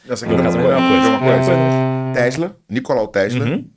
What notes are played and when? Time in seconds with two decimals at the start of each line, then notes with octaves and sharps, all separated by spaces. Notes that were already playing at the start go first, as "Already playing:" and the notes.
0.24 F2
0.75 C4
1.22 C3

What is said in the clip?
Nossa, no quer ver caso, uma é a mesma coisa? coisa. Quer ver uma coisa? né? Tesla, Nicolau Tesla Uhum.